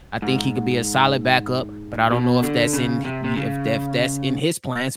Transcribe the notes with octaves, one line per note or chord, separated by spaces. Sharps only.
G#2
B2
D3
C#3
C3
C3
C#3